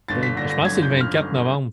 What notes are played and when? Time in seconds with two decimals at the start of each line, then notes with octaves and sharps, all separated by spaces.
0.08 G1 A6
0.23 B6
0.36 D3 A#6
0.50 A#6
0.64 F#2 G#6
0.83 G6
0.92 G1
1.01 F6
1.20 G1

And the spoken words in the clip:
je pense que c'est le 24 novembre.